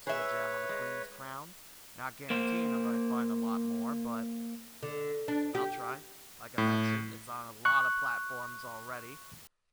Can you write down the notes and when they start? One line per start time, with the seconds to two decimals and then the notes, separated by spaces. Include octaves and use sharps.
0.07 G#4 B4 C#5 E5
0.69 G#3
2.30 A#3 C5
4.83 D3
5.28 D4
5.55 G4
6.58 A2
7.65 C#6 F#6